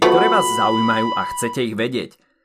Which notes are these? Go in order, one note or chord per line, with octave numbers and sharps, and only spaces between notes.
F#3 A3 B3 F4 F#4 C5 B5